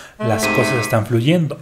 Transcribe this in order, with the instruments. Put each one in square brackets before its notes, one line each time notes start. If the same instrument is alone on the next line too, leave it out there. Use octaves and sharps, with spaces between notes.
[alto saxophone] A3
[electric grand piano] G#2 [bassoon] C3 [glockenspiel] B6 D#7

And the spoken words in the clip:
las cosas están fluyendo.